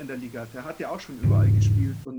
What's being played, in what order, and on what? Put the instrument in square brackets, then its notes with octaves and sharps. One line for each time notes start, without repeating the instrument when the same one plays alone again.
[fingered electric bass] E1 G#2 C#3 E3